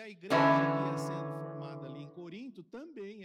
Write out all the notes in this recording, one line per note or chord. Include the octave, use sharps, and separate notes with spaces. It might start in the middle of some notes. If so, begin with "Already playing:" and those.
D3 E3 C#4 B4 E5